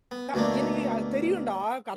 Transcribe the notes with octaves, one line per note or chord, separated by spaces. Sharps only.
B3
D2 B2 A3 A#3 D4